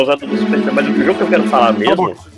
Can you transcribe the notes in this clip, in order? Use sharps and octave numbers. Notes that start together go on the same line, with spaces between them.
G#3 A3 E4 F#4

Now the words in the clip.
o Zelda do Super Nintendo, mas o jogo que eu quero falar mesmo